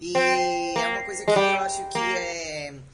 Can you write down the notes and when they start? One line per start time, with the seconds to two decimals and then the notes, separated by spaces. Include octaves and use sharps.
0.15 C4
0.76 A#3
1.28 G#3
1.36 G3
1.95 A#3